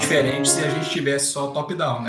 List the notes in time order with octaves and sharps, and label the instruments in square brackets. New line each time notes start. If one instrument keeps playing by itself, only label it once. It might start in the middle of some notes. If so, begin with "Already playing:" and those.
Already playing: [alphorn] D3 [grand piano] B3 C4 D4
[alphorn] C#3 [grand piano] C#4 D#4
[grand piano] D#4 F4
E4 F#4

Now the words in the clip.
diferente se a gente tivesse só top-down, né?